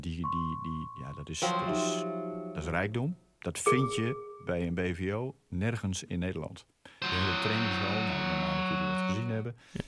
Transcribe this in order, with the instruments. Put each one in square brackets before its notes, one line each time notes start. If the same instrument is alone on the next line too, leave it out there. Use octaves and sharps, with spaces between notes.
[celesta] C6 C#6
[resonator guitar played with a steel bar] F3 F#3 C5 [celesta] F5 G5 C6
[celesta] D#4 G4 E5
[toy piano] G#4 D6
[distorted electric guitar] F#3 C5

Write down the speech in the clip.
die, die, die, ja, dat, is, dat, is, dat is rijkdom. Dat vind je bij een BVO nergens in Nederland. Die hele trainingshal, nou ik neem aan dat jullie dat gezien hebben.